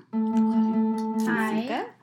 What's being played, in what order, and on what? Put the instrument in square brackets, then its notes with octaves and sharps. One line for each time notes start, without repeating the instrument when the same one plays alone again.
[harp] A3
A3
A3
A3
A3
A3
G4